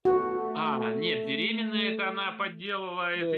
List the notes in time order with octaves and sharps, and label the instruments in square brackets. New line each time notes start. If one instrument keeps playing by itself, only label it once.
[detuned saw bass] A3 [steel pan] F#4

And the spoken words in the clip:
А, нет, беременная это она подделала, это, Да.